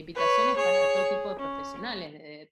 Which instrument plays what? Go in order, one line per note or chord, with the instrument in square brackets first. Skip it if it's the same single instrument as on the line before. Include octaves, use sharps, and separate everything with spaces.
[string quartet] B4 [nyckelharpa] C#5
[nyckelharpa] G#4 [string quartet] C#5
[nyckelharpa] C#4